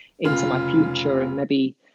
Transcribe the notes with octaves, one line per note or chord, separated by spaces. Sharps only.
F1 C#3 F4 F6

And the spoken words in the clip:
into my future, and maybe